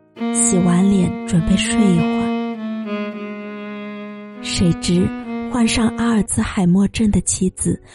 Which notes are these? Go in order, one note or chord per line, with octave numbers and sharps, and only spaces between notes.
A#3
A#3
A3
A#3
A#3
A3
G#3
G#3
B3
B3
A#3
A#3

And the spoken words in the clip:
洗完脸准备睡一会儿。”谁知患上阿尔兹海默症的妻子